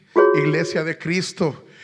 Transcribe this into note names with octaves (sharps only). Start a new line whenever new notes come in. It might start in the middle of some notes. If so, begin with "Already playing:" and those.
F4 F#4 G#4 C#5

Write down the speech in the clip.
iglesia de Cristo.